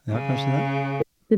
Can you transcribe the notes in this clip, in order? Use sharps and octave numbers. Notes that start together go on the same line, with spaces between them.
C#3